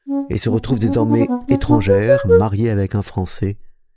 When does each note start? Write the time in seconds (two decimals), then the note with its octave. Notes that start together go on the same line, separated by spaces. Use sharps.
0.07 C#4
0.47 B3
0.68 B3
0.82 B3
0.88 C#4
0.98 D4
1.09 D4
1.18 C#4
1.28 B3
1.48 C#4
1.68 D4
1.88 B4
2.08 C#5
2.29 A#4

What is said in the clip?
et se retrouve désormais étrangère, mariée avec un Français,